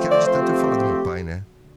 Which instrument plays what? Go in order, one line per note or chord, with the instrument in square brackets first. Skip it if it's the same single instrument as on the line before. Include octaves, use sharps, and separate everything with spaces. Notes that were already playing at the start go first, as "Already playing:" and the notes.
Already playing: [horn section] F3 A3 C4 F4
[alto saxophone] D5
C5
G4